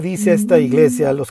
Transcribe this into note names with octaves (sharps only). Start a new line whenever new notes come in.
G#3
B3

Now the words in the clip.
dice a esta iglesia, a los